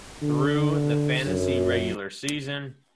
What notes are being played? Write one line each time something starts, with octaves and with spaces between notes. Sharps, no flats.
D3
F#2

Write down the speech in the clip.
through the fantasy regular season.